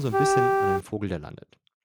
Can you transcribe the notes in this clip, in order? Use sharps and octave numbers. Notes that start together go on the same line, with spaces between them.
G4